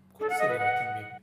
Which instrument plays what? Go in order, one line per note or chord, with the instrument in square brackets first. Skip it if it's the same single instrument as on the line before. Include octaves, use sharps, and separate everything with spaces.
[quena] A4
F#5
D#5
B4
F#5